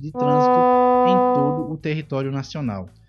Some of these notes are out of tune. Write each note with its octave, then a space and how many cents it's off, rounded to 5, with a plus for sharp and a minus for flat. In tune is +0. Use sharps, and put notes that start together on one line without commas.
B3 +20